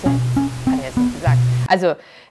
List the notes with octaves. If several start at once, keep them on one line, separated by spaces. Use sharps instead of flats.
B2 C#4
C#4
C4
B3
B2